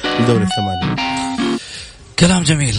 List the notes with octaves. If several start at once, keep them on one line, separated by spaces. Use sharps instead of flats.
D4 F#4 B4 D5 D#5 F#5
F#3
F#5
B2 D3 D#3 F#3
C4 F5 G5 A#5
A#3 C#4 D#4 F4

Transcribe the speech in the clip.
لدور الثمانية. كلام جميل.